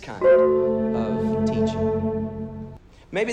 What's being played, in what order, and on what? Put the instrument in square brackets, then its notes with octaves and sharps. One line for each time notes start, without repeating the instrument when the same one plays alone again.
[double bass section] F#1 A3 [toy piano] F#4 C5